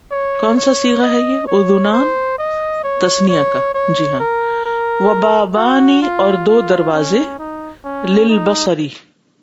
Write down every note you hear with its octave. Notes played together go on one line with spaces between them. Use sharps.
C#5
C#5
D#5
C#5
C5
D#5
C#5
C#5
C#5
A#4
A#4
F#4
F4
F4
C#4
D#4
C#4
D#4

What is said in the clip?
کون سا سیگا ہے یہ ادنان تسنیا کا جی ہاں و بابانی اور دو دروازے لل بسری